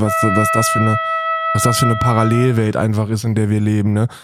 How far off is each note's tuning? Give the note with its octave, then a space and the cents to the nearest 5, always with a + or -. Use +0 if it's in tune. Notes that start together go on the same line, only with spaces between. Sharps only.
E5 -20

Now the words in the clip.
was, was das für eine, was das für eine Parallelwelt einfach ist, in der wir leben, ne?